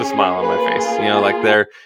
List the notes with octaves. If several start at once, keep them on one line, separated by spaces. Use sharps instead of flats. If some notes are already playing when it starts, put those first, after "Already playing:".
Already playing: C#4 G#4
A#3 F4 G#4 B4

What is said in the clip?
a smile on my face. You know, like they're